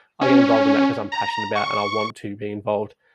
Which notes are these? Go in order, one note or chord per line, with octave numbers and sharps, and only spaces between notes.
C#4
A#5
C#6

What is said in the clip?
I'll get involved in that because I'm passionate about and I want to be involved.